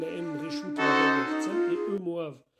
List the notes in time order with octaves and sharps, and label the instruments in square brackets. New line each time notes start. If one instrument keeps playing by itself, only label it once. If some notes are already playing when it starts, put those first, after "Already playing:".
Already playing: [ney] D4
[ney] C#4 [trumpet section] D#4 F#4 A4 C5
[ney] D#4
F4
G#4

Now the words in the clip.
eux, Moab,